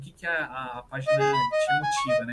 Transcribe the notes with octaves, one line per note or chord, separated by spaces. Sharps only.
D#5
G#4
B5
D#5
F#5
G#5
C#6
D#5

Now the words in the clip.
O que, que a, a, página te motiva, né?